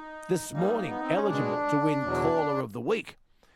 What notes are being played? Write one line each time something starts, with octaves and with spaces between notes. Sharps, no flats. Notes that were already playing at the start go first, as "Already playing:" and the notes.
Already playing: D#4
A#2 G3 A#3 D#4
A#3
B3
C4
C#4
B2 G#3 D4
E2 B2 F#3